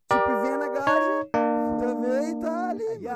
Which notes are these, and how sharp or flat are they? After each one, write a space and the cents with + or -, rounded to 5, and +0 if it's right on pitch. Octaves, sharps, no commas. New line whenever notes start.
G4 +0 A#4 +30 D5 +15
D#4 +0 C#5 +0
A#3 +0 D4 +40